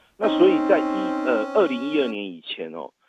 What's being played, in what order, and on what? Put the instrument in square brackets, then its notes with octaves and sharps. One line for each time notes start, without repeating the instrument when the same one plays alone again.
[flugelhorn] C4 [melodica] C#4 [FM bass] D#4